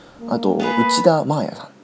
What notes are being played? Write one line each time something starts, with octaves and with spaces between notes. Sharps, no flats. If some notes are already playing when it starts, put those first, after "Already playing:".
A#3
B3 G#4 B4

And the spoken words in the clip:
あと内田真彩さん。